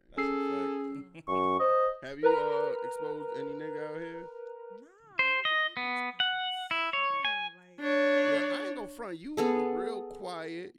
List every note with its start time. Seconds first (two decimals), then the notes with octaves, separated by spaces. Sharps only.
0.18 C#4 G#4 A4 E6 C7
1.28 F#2 C#6
1.60 C5 D#5
2.23 A#4 B4 A#5
5.19 C5
5.45 D#5
5.77 B3
6.20 F#5
6.71 E4
6.93 C#5
7.25 G#5
7.80 D4 C#5
9.37 B3 G#4 A4